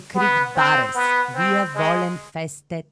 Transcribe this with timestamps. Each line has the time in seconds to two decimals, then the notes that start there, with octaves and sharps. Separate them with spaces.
0.14 B3
0.55 C4
0.94 B3
1.34 C4
1.75 G#3